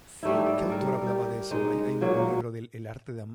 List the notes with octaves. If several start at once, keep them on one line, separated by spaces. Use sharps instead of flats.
G3 A3 D#4 E4
D5
G3 A#4
G4
G#3 D#4
A#2 F#3 A#3